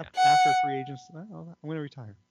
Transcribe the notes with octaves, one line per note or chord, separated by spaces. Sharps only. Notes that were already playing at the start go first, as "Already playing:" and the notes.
F#5